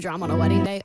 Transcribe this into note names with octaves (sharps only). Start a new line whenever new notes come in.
G2 F#3 B3 E4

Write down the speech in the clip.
drama on a wedding day.